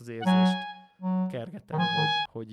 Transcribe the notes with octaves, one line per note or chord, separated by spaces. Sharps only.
F#5
F#3 G#5
F#3
D#3
F3 G#5
D#3